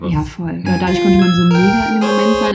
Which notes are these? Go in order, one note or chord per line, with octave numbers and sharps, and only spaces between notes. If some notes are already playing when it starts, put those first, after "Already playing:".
G#5
F4
E6 G#6
A#4 G5
G#4 C5 C#5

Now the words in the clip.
Was, ja, voll. Da, Mhm. dadurch konnte man so mega in dem Moment sein.